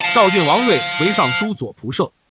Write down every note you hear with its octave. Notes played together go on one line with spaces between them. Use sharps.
F5 A5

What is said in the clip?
赵郡王睿为尚书左仆射，